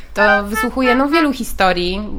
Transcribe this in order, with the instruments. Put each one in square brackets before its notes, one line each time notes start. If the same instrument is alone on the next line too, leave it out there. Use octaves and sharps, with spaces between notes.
[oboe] A5
G5
A4
A4
E4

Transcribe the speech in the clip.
to wysłuchuje no, wielu historii,